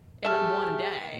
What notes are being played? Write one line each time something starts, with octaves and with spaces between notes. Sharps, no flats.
A3 G4 G#4 E5 A5 F6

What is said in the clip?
in one day.